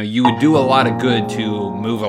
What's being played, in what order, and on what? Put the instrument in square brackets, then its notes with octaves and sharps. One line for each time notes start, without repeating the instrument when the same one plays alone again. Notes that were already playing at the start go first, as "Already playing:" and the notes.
[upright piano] A#2 A#5
A#1
A#2
G#3 G5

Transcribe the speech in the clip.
you would do a lot of good to move a